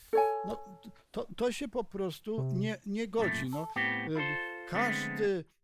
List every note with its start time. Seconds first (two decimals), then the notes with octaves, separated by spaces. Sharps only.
0.13 A4 C#5 G#5
2.38 C3
3.18 F#2 A#2 A3
3.53 A4
3.76 A2 B3 C4 G4
4.16 E4 F4 G#4 A4 C5
4.75 D3 G#3 A3 B3 C4